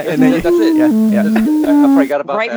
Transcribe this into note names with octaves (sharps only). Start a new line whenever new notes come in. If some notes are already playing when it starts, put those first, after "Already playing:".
C4
F4
E4
D#4
A3
G#3
A3
D#4
D4
C#4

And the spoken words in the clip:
And then you, That's it. Yeah, yeah. That's- I, I probably got about right that.